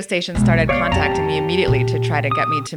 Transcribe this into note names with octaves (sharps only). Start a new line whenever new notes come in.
B1 G#3
B3 C#5 D5 F5
F2 G4 A5 A#5
A#2
D#6